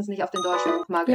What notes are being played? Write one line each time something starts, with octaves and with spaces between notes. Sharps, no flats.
D#6
F#4 B4 D5 G#5
E4 F4 A4 E5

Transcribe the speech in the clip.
es nicht auf den deutschen Buchmarkt ja.